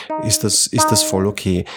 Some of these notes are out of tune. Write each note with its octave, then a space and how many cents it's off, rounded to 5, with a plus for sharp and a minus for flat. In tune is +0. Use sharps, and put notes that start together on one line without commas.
D#4 +0
D#4 -5